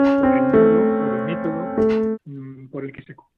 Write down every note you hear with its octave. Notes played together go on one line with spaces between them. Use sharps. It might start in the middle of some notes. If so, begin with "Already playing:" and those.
Already playing: C#4
C4
A3
A3